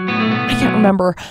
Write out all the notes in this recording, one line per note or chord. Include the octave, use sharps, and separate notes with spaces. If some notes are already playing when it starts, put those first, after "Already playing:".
Already playing: F#3
A2 B3
A3
B1
B3
B1
F#3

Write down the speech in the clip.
I can't remember.